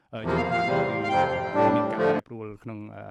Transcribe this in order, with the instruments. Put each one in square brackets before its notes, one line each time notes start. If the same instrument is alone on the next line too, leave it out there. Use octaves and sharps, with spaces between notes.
[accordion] E2 C3 F3 A#3
F5
F5
E2 C3 G3
F5
F2 C3 F3 G5
A2 G3 D4
D3 F3 A3